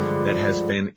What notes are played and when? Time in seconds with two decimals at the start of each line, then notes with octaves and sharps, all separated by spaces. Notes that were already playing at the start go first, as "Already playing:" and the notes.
Already playing: G2 D3 F3 G#3
0.30 G2 D3 F3 G#3